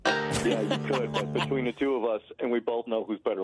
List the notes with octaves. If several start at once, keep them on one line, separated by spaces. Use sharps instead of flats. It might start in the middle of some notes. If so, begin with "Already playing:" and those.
D2 G4 A#4 A#5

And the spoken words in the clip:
yeah, you could, but between the two of us, and we both know who's better